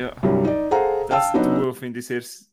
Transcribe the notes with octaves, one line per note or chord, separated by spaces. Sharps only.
C2 G2 F#3 G3
D#4 D5
G#4 A4 C5 F5 F#5 A#5
F5 G5 A5 E6
F#3 B3 D4 D#4